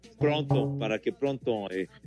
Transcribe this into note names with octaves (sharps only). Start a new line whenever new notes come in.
C#3
C#3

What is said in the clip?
pronto, para que pronto eh,